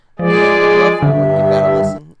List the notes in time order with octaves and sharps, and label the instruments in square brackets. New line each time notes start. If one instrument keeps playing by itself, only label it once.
[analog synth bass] F3 [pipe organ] G#3 G#4 D5
[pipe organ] G2 [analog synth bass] D3 [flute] E5